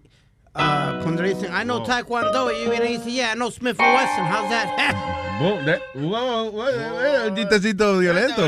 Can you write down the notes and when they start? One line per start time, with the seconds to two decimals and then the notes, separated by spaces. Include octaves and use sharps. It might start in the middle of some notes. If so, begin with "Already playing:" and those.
0.59 F#3 B3 D#4 B4 E5
2.22 D#5
2.46 D5
2.66 A#3
3.79 D4 C5 G5 G#5 A#5 C#6